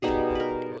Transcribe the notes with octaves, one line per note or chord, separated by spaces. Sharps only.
B2 G3 B3 D#4 G#4
A#4 B4